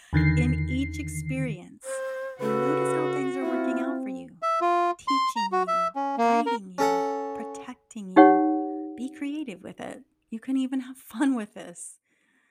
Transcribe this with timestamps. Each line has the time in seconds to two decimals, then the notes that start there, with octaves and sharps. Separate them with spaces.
0.13 E2 D3 D#3 C7
1.84 C5
2.41 C#3 F#4 A4 B4
3.42 C4 E4 F4
4.43 E5
4.61 F4
5.08 C6
5.36 A#5
5.52 F#4
5.68 E5
5.96 C#4
6.18 A#3
6.46 A#4
6.78 C#4 A4 F#5
8.16 D#4 G4 C#5 F#5